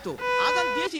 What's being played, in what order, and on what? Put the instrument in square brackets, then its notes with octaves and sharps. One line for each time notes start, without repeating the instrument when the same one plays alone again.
[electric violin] B4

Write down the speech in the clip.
তো। আজান দিয়েছি,